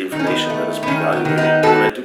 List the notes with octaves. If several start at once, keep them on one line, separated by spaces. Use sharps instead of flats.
D#3 D#4
C#4
B3 D#4
A3
B3
D#3 C#4
B3
D#3
B3 D#4
B3 F#4 A4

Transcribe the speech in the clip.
information. Let us evaluate it. When I do